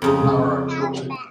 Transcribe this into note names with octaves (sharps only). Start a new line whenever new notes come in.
F2 C#3 D#4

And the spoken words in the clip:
and empower our children